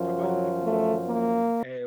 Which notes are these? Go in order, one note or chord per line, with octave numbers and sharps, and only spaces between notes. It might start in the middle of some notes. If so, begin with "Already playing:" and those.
Already playing: F#2 F3
F#3
A3
A#3